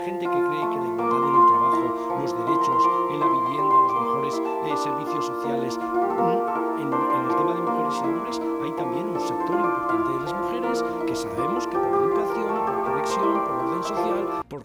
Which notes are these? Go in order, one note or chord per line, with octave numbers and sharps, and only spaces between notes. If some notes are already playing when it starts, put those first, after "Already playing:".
Already playing: F3
F4
A3
A#3 D6
C6
A#5
F4 C6
E4 A#5
F3
E4 C6
A#5
C6
F3 D6
E4 C6
C6
G3
C6
D6
A#3 C6
E4
A5
D4
F4
A#3
F4
F4
G4
A4
A#3 A#4
A4
E4 A#4
D4 C5
D5
C5
F3
A#3
E4
E4
F3
D4 A4
C5
F4
D5
E4 F5
F3
A#3 A#4
E4
F4 D5
A4
F3 G4
G4
F4
A#4
A3
A4
G4
A3 A#4
C5
E4
D5
E4
E5
F3
D5